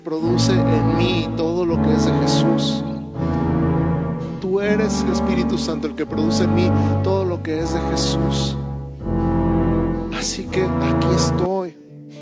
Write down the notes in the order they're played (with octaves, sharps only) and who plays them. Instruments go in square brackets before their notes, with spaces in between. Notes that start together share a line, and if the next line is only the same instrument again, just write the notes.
[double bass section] A#1 A2 E3 A#3 C#4
E2 D3 A3 C#4
F1 E2 C#3 E3 A#3
D2 D3 G3 A#3 C#4
G1 G2 D3 A3 C#4
C#2 C#3 E3
F1 F2 E3
E2 C#3 E3 A#3